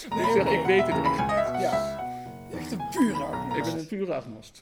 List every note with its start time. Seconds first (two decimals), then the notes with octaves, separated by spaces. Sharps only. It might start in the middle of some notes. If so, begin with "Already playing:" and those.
0.11 E1 A#5
0.24 B5
0.30 A#5
0.38 D#2 C#3 E3
0.47 A#5
0.65 E1 F#5
0.79 E5
0.92 D#2 C#3 E3 A#5
1.05 B5
1.18 C#2 G#5
1.29 D#5
1.37 E5
1.46 B2
1.54 F#5
1.72 C#2 E5
1.99 B2 F#5
2.26 F#1
2.53 E2 D#3
2.79 F#1 G#5
2.97 B5
3.06 E2 D#3
3.15 B5
3.33 B1 A#5
3.51 A#5
3.60 A#2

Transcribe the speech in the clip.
Nee, ik zeg, ik weet het echt niet. Ja, echt een pure agnost. Ik ben een pure agnost.